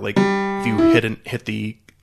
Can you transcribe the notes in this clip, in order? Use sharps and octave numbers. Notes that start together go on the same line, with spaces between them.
G3
E4